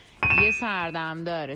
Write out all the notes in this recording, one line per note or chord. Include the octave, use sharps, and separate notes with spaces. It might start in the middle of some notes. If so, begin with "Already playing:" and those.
D#7
E7
D#7